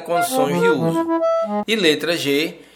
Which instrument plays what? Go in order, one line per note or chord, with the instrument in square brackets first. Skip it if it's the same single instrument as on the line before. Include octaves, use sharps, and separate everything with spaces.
[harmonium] F5
C4
F3
A#4
E3
E4
E4
E5
G#3